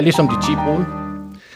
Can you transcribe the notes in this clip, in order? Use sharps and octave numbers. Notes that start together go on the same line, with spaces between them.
D#2 D#3 G3 D4 G5 A#5
C6 D#6
A#5 D6
G5 A#5